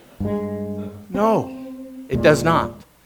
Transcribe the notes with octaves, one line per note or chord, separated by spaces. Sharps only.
G2 G#3
C4
D#1 A#2 G#3